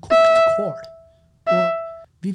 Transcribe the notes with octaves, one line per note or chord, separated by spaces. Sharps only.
E5
E5